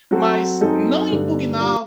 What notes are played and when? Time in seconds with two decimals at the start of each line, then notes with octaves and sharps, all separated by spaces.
0.11 F#3 C4 F#4 A4
0.61 F#2 F#3 C4 D#4 A4
1.10 G2 D3 A3 D4
1.59 A#2 G3 D4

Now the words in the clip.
Mas não impugnar